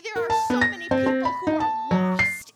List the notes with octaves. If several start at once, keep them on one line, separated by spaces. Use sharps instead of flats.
A#4
A5
B3
A#6
C4
C4
B5
D#4
A5
F#3
C7